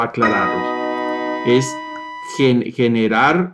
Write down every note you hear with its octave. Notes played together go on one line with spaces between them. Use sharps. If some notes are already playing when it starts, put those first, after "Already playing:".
B2 D#4 B5 D#6 A#6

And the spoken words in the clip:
aclararlos. Es generar